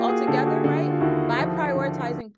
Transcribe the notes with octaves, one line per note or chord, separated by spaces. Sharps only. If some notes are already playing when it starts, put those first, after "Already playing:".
Already playing: A#3 F4 G4
F#4 G#4
D3 G4 A4
F#4 G#4
D3
F4
D#2 E4 F#4
F3
D3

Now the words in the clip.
all together, right? By prioritizing